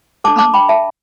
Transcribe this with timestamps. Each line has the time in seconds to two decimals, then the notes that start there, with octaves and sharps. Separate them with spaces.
0.24 D4 A4 A5 D6
0.39 A5 D6
0.54 G5 B5
0.69 E5 A5